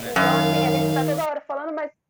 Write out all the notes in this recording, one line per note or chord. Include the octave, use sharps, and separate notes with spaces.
F#2 D#3 F5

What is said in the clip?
É. Então, assim, a gente tá toda hora falando, mas